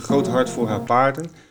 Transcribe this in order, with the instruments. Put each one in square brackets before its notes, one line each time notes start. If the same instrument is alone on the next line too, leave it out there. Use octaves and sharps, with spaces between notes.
[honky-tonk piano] C3 [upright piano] F3
[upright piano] F#3
[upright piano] F3 [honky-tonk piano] A#3
[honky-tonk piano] F3 [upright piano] A#3
[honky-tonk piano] C3
[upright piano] A#3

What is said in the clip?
groot hart voor haar paarden.